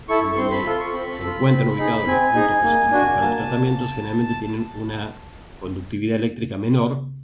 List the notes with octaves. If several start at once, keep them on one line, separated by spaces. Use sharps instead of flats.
E4 A4 C#6
C4 C6
B5
F4 A4 C6
C#6
C4 B5
F4 A4
C4
D#4 G#4
C4 G#5
D#4 G#4
A#3
D4 F#4
A#3 A5